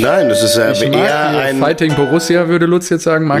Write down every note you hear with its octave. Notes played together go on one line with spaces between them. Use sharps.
D4
A#4 F5
E4 B4 F#5 A5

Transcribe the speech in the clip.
Nein, das ist ja ich mag eher ein- Fighting Borussia, würde Lutz jetzt sagen, mag